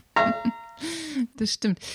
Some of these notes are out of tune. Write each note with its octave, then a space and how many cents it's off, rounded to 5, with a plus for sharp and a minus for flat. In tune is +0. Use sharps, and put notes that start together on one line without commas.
F5 -40 A#5 -15 C#6 -30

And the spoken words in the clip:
Das stimmt.